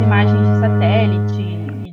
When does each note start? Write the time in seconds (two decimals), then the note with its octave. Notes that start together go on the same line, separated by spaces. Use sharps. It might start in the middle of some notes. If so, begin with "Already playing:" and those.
Already playing: G#2